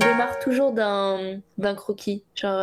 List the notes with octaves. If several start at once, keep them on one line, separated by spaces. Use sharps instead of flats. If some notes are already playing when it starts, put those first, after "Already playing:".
A#4 C#5 G5